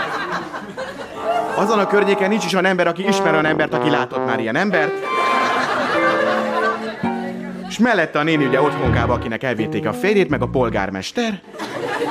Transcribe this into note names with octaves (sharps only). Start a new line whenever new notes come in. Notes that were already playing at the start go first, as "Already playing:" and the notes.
G#3 A3 C#4 D#4 G4 A4
G3
F#1
B2
C3
G4
C6 D6
A3 E4 A4 C5 D5 F5 C7
F#3 A#3 G5 A#5
D#3 C#4 F#4
D#2 A2
D#3
B3
A#1